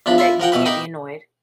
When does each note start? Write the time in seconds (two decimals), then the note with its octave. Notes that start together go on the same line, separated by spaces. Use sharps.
0.06 E2 F3 D4 B5
0.18 E4 F4 E5
0.40 F3 A#4 F#5 G5
0.52 B2 E3 B4
0.65 D#4 A#4 G5 B5 D6